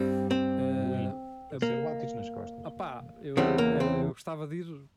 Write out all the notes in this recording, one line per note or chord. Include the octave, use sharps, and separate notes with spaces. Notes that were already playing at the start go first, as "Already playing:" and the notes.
Already playing: G2 G3 C4
C4
A#3
E2 C#3 E3 G3 C4
A#3
C4